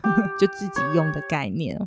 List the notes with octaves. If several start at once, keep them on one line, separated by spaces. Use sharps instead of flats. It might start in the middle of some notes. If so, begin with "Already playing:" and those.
G4
C#5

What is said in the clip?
就自己用的概念。